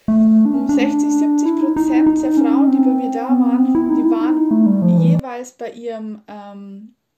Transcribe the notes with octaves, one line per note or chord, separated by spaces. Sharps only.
A3
D4
C#4
D4
E4
D#4
D#4
D#4
C#4
C4
B3
C4
E4
D#4
E4
D#4
A3
G3
F3
E3